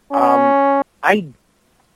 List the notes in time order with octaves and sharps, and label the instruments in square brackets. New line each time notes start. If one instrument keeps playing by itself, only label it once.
[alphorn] C#4